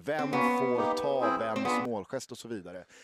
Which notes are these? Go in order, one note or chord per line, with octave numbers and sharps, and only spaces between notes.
C4
A#3 B3 C#4 F#4
A#3 D#4 G4
C4 E4 G#4 C5
C4
B3 D4 F4 G#4